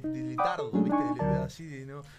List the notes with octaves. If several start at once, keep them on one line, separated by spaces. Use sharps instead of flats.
D#4
D5 F#5 G5 B5 D6 D#6
A4
F#3 G#3 A3 C#4 D4 G#4
D4 D#4 G#5 C#6
C#2 D3 F#3 A#4 D5 A5